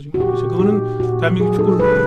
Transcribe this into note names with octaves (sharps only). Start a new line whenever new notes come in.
F#4
A#2 G4
A#2
D#4 G4
A#2
A#2 F#4
A#2
F#3 G#4
D#4 A4
G#3 B4